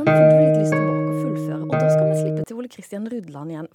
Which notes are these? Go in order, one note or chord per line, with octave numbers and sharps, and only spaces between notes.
D#3
C#5
D#3